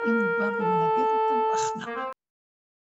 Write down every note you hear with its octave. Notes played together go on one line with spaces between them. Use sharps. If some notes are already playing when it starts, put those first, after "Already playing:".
Already playing: A#4
A#4
A4
A#3
C4